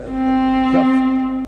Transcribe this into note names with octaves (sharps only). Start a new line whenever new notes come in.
C4